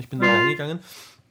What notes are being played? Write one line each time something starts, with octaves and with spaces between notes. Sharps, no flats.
G3 F4
A#2